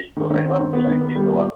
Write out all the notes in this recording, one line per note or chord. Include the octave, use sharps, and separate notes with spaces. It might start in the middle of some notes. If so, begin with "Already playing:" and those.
D#3
D#3
C4
D#3
B3
D#3
B3
G3
A#2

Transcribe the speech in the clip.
ich so etwas? Wie rechne ich sowas